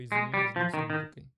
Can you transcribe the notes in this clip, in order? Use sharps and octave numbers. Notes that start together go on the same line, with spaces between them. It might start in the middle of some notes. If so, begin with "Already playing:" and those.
G#3
G3
F3
D#3
D#3